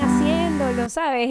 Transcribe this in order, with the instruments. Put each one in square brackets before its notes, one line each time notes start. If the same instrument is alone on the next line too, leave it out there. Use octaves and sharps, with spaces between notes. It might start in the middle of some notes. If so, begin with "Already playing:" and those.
Already playing: [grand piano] E2 G2 [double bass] B3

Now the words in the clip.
haciéndolo, ¿sabes?